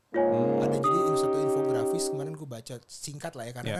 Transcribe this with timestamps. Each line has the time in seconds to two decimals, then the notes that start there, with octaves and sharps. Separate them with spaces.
0.14 G#2 A#3 F4 C#5 G#5
0.84 C#4 D#4 G4 D#6